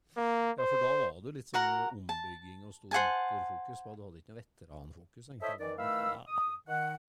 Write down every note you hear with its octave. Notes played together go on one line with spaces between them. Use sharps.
A#3
C5
F#4 A#4 F#5 A#5
A5
C5 F#5 G#5 A5
E4 A4 C5 C#5 D#5 E5
D#3 E3 D5
D#3 E3 A3 F5 B5 E6
D#6
D#3 F#5